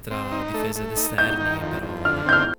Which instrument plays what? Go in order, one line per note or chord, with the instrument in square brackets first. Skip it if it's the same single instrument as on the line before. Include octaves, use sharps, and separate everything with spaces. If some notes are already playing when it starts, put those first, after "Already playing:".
[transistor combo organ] C4
D#4
A3
A3
D#4
[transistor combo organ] D#4 [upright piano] G6
[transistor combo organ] D#3
F2
F2
[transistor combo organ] D3 [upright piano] F6
[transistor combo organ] C4 [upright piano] G6
[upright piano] F6